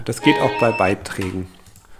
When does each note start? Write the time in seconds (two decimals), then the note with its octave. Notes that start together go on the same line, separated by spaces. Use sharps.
0.20 D#4 G#4
0.56 E7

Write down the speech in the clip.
Das geht auch bei Beiträgen.